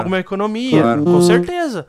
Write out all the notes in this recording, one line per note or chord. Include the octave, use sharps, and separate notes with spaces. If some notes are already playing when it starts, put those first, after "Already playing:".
D#3
A#2
D3
F3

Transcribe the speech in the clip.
alguma economia, Claro. com certeza.